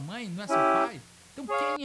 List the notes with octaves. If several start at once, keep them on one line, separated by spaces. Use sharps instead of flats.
C#4 E4 G4
G#4 C#5 F5